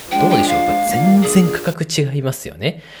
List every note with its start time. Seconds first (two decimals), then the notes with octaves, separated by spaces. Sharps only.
0.11 F3 G#3 D4 G5
0.30 G5
0.48 F5
0.85 A#3 D4 F4
1.22 G#4